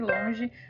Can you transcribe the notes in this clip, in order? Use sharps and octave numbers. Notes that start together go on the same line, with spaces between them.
C5 D#5 F5